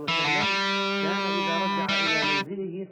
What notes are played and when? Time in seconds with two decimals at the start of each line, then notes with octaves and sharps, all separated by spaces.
0.08 E3
0.25 D3
0.41 G3
1.89 G3
2.06 A3
2.22 G3